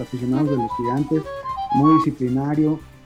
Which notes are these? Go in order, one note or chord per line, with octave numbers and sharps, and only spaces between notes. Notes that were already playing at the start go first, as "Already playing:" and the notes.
D#4
C5
G#5
B5
B5
F#5
G4
C#5
C6
G5
G#5
C#6